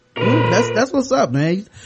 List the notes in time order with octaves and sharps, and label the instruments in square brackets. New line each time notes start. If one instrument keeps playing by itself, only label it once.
[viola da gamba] A#2 [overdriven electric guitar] A#4 B4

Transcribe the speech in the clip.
Mm, that's that's what's up, man.